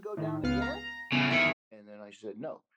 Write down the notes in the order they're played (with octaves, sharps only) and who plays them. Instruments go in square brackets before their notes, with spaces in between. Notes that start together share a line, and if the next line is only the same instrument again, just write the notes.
[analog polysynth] A2 D#3
C#2 B3 F5
A#5
[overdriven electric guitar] C#3 E3 [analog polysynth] B3
[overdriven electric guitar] E2 D#3 [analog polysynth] E5 G#5 B5